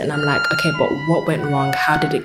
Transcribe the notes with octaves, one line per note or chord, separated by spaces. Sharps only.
F6
B5
F#5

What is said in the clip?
and I'm like, okay, but what went wrong? How did it